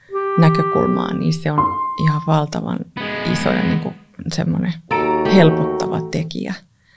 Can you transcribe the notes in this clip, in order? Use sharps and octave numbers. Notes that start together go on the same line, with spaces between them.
G4
C6
G#3 B3
D#2 F#4 A4 A#5 D7
A3 G4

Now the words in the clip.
näkökulmaa, niin se on ihan valtavan iso ja niin semmoinen helpottava tekijä–